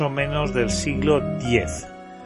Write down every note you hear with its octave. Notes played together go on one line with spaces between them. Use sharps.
G1 D#5
G3
F2
G3
D#3 D#5
D#2 F5